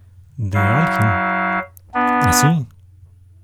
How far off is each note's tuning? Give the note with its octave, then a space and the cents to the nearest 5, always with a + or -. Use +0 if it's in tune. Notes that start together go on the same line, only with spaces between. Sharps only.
F#3 +15 E4 -25 F5 +0
B3 -5 D4 +10